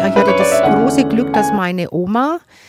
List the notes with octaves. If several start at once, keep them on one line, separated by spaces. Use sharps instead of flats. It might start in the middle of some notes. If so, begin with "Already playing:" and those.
Already playing: G#2 F#3 C#4 E5
B4
C#5
D5
E5
E2 D3 A3 C#4 F#5
G#5